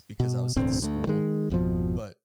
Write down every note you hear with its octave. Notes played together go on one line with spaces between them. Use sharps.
B2
E1 D2 A2 C4
D2 A3
D#3 G#3
G#1 F2 B2 F3